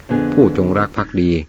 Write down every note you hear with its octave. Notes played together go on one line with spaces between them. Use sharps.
F2 D3 B3 G#4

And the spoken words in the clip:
ผู้จงรักภักดี